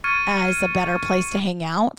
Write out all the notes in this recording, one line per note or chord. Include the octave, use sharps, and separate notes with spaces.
C#6 F6 G#6 A6 C#7 D#7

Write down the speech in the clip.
as a better place to hang out.